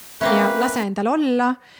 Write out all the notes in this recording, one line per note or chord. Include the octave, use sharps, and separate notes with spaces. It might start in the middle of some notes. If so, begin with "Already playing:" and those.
A#3 C4 C#4 B4 E5